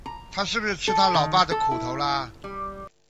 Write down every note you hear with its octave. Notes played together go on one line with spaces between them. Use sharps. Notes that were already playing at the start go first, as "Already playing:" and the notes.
A#5
A4
D#3
A4
E4
G3